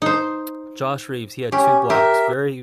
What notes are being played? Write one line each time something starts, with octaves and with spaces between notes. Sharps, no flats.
D#4 C5
C#4 G4
G4 A#4 E5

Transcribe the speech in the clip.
Josh Reaves he had two blocks, very,